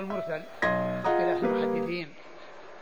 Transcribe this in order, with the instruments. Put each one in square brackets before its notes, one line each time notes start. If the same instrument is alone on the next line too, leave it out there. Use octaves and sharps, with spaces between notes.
[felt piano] E5
B1 D#5 C6 G#6 A#6
F4 G#4 D#5 F#5 A#5 D#6
G3 A#3 B4